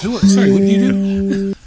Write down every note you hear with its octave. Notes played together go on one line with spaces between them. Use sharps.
G3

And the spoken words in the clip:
Who, sorry, what did you do?